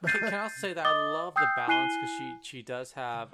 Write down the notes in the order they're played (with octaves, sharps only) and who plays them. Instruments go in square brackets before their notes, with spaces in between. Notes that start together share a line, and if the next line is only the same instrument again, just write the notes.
[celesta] G6 A6 C7 D#7
D#5 D6 D#6 A6 G7
G5 D#6 E6 G6 C7
E4 G#5 F#6 C7 D#7 G7